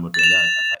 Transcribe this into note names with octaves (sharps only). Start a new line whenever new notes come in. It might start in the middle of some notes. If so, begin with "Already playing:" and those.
A6 E7 F7